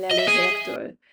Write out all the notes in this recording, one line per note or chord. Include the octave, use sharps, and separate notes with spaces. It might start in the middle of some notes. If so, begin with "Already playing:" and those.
D#5
E5
G#4